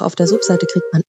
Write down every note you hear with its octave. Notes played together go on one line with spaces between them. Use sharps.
A#4
G4
C5
A#4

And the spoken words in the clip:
auf der Subseite kriegt man